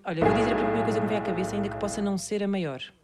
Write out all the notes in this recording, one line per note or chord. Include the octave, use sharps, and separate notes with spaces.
B1 A2 G#4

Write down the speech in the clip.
Olha, vou dizer a primeira coisa que me veio à cabeça, ainda que possa não ser a maior.